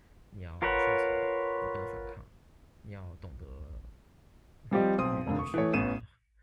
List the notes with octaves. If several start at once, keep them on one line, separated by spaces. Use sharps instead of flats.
F4 A#4 B4 C#5 F#5
F3 G3 C4 G4 D#5
B1 C4 C6 D#6
F1 D#2 D3
C#6
E3 A3 C#5
A1 B3 C#4 D#7 E7